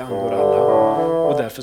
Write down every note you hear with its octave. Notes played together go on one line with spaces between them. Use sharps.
G2
D3
A2
E3
D3